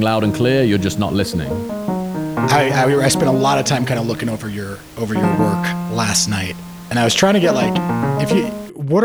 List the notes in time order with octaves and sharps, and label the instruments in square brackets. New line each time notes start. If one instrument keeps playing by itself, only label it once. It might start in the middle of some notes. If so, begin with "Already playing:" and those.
[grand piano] D#3
D#3
G#3
G#3
A#3
A#3
G#3
A#3
G#3
F#3
D#3
A#2
C3
C#3
D#3
F#3
G#3
G#3
A#2
C3
C#3
D#3
F#3
F3
D#3
F3
A#3
G#3
F#3
F3
A#2
C#3
G#3
A#3
G#3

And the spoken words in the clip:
loud and clear. You're just not listening. I, I, I spent a lot of time kind of looking over your over your work last night, and I was trying to get like if you what